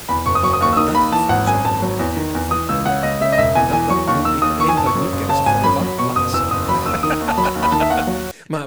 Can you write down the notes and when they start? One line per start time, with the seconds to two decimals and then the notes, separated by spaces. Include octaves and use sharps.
0.09 E2 B5
0.26 F#1 C#6
0.35 D#6
0.43 F#3 C#6
0.53 D#6
0.61 D#2 C#6
0.73 E6
0.77 D#3 D#6
0.95 D#2 B5
1.12 E3 A5
1.29 G#1 F#5
1.47 F#2 G#5
1.65 G#1 A5
1.82 F#3
1.99 E2
2.17 D#3
2.35 E2
2.51 E3 D#6
2.69 C#2 E6
2.86 C#3 F#5
3.03 C#2 D#5
3.21 C#3 E5
3.32 D#5
3.38 E1 E5
3.55 E2 G#5
3.73 E3 G#5
3.90 F#3 C#6
4.07 D#2 C#6
4.25 D#3 E6
4.42 D#2 D#6
4.59 D#3 C#6
4.69 G#5
4.77 F#1 A5
4.86 C#6
4.95 F#2
5.12 F#1
5.29 C#3 A5
5.46 G#1 G#5
5.64 F#2 B5
5.81 F#3
5.98 B2 C#6
6.16 F#1 D#6
6.33 E2 E6
6.51 F#1 D#6
6.69 F#3 B5
6.85 D#2 E6
7.03 D#3 D#6
7.21 D#2
7.28 A5
7.38 F#3 B5
7.55 D#2
7.62 B5
7.72 D#3 A5
7.82 E5
7.90 D#2 F#5
8.07 F#3